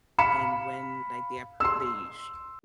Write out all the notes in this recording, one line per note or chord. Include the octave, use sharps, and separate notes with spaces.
F5 B5 C#7 E7
C6 E6